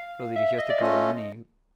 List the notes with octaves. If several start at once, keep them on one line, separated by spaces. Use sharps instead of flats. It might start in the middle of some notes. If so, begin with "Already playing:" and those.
Already playing: F5
E5
E5
D#5
D5
A3 C#4 F4 A4 D#5